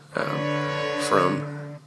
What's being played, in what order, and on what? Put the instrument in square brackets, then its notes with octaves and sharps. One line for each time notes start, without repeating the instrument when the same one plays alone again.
[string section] D3 [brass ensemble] B4 C#5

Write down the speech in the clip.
um, from